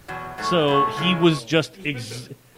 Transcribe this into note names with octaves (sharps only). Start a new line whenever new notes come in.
E2 B2 F#3
G#2 F#3 A3
G#2 F#3 A3
C#3 E3 G#3 C#4 E4